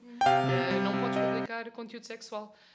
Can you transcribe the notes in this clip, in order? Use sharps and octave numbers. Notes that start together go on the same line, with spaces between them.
G5
C3 F5
C3
G3
C3
C3 D#5